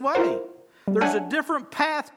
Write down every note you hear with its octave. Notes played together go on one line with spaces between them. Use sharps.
E4 F4 A#4 C5
G3
C#4 D4 E5 F#5 G#5 A5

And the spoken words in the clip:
way. There's a different path